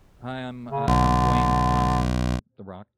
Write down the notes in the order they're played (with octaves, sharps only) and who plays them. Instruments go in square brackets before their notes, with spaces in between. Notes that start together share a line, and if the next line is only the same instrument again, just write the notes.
[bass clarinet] C#3
[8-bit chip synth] B1 [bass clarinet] D3